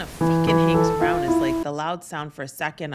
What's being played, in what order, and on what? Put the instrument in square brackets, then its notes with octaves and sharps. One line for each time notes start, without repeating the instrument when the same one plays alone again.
[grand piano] E3
E3
A4
F4
E4